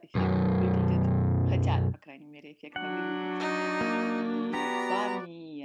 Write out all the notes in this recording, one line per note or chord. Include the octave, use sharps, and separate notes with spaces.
B1 F#2
F#3 D4 F#5
D#4
A#3
B3 F#4 G4 D5 A#5